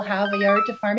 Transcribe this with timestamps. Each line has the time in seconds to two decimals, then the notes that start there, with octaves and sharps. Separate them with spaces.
0.25 G6
0.33 D#6
0.41 A#6
0.49 D6
0.56 E6